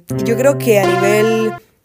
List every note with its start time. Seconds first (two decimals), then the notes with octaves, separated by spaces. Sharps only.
0.10 C3
0.83 F4